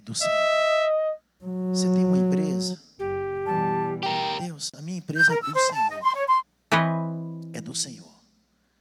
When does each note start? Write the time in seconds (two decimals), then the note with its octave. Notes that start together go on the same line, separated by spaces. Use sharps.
0.23 D#5 E5
1.44 F#3
2.99 F#1 G4
3.46 B2 E3 G3 A5
4.03 G4 A#4 G5
5.15 G6
5.29 A#4
5.42 E6
5.54 C5
5.72 A5
5.89 D#5
6.02 C6
6.14 C#5
6.26 C6
6.72 E3 C4 B4 C#5 D#5